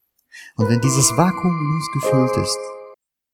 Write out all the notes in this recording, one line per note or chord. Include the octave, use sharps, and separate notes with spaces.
A#4 B4
E4 C6 D6
G#4 C5 D#5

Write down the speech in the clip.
Und wenn dieses Vakuum in uns gefüllt ist,